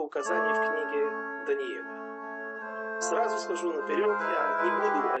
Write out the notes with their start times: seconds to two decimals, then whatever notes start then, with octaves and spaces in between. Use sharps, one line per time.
0.18 D5
0.25 A3 C#5
0.65 C#4
1.04 C#4
1.44 C#4
1.83 A3
2.22 A3
2.55 C#5
2.61 A3 C5
3.01 F4
3.41 G#3
3.80 G#3
4.08 A#4
4.19 E4 B4
4.38 A#4
4.58 G#3 B4
4.78 G4
4.97 E4 F#4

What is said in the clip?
указаний в книге Даниэля. Сразу скажу наперед, я не буду о